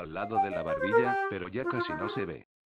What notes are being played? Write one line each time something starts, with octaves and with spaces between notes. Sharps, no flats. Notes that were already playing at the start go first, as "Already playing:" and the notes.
F5
G5
D#5
C#5
C5
A#4
G4
F4
F4
D#4
F4
G#4
G4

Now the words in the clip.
al lado de la barbilla, pero ya casi no se ve.